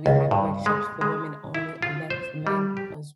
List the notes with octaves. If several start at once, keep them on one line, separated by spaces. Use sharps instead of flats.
C#2
G2
G#3
G#3
E4
F4
C5
G3
G4